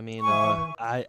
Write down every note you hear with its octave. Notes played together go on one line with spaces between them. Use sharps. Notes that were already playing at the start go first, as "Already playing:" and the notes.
E5 G#5 C#6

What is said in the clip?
mean, Mhm. uh, I